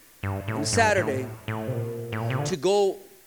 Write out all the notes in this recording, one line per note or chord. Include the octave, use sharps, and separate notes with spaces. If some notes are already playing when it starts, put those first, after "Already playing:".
G2
A2
G2
A2
A2
C3
A#2
A2
A#2
C3
D3